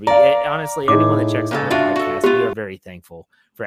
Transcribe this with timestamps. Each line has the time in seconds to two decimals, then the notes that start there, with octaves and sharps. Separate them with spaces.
0.07 D5 F5 A#5
0.88 A2 D#4 G#4 D6
1.51 A#2 C#3 A4
1.70 D4 F4 F#4 E5 F5
1.96 F#4 A4
2.24 B3 F4 G4